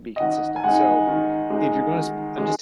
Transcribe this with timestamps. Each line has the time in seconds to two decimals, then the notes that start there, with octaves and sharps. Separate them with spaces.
0.16 D#5
0.20 D#3 F#5
0.56 G#5
0.64 G#3 D#4 F#5
1.07 D#3
1.50 G#3 D#4
1.94 D#3
2.38 G#3 D#4